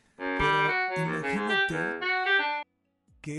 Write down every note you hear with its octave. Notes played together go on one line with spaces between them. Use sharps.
F#2
G3
F#4
F#3
D#2
C#3
G#2
G4
E2
F#4
G4
D4